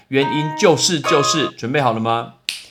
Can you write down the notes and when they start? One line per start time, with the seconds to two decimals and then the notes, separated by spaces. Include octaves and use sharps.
0.22 D#4
1.04 F4 C#5 D#5 D#6